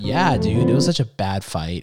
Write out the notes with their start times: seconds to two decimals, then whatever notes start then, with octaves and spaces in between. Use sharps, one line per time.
0.04 C3
0.33 F2 A3
0.53 D3 F3 B3 C4